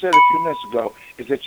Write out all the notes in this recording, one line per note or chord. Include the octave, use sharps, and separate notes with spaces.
B5 C#7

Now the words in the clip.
said a few minutes ago is that